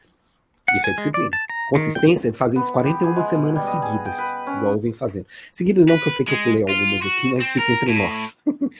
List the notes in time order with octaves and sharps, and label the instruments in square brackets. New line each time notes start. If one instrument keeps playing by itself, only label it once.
[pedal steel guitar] F#5
G#5
G#3
D5
A5
A#5
D#3
G5
[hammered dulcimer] B3
G4
G#4
G#3
B2
G3
D#5
G#4
G5
B4
C#4
[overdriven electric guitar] B4
G#3
F4
F#4
C4
A#4
A2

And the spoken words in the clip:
Isso é disciplina. Consistência é fazer isso 41 semanas seguidas, igual eu venho fazendo. Seguidas não, que eu sei que eu pulei algumas aqui, mas fica entre nós.